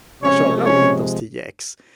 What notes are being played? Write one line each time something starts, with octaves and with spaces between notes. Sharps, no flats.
C3 F3 G#3 C#4 C#5
C#4 C#5